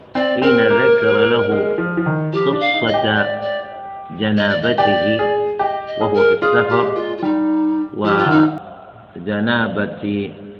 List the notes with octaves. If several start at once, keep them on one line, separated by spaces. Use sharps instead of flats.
C4 D5
C4 A#4
A#3
G#3
F3
F3
D#3
F3 G4
D4
F5
D#4
D#5
G4
D5
D5
D#5
D5
D#5
G4 D5
G#4
G4 D#5
D#5
G#4
A#4
F4 G#4
G4
G#3
F4
F4
G3 D#4
F3 G4
F4
D#3
D#4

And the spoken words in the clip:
حين ذكر له قصة جنابته وهو في السفر وجنابة